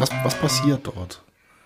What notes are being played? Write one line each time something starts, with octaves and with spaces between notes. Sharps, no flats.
C3
F#3 C#4
C3